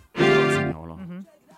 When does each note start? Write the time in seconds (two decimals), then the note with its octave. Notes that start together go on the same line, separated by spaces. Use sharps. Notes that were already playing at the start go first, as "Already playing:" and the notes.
0.19 D3 F3 A3 C4 F4 G4